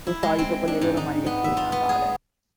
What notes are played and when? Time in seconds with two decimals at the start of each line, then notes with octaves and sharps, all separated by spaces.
0.07 E4
0.23 G#3
0.38 C4
0.68 D4
0.81 G#2
0.97 D#4
1.26 B3
1.44 E5
1.57 F4
1.72 B3
1.89 G#4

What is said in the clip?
suo solito con le loro magliette di Natale.